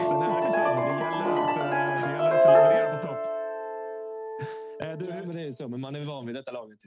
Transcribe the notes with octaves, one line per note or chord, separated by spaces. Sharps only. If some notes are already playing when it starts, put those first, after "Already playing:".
Already playing: A3 D4 F4 A5
B5
A5
G#5
D5
C6
C6
B5
A5
G#3 D4 F4 B5
B5
A5
F5
G#5
G#5
F5
E5
C5
G#4
A4